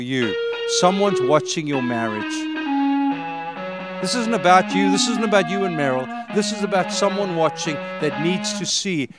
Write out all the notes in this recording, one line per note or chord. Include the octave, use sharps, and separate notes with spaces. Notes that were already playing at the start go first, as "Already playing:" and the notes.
A#4
A#4
G#4
F#4
E4
D#4
D#4
C#4
E3
F#3
F#3
F#3
F#3
G#3
C#4
B3
A#3
G#3
F#3
G#3
F#3
E3
F#3
F#3
G#3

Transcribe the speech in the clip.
you. Someone's watching your marriage. This isn't about you. This isn't about you and Meryl. This is about someone watching that needs to see